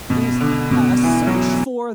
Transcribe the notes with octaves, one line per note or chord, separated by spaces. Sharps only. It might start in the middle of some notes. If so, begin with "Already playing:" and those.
B2
D3
B2
E3
F#3